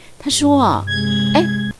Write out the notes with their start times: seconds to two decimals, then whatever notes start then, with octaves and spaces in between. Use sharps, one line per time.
0.25 G2
0.87 C3 G#3 G#6